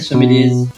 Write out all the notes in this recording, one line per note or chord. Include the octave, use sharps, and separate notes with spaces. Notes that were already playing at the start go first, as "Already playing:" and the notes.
B2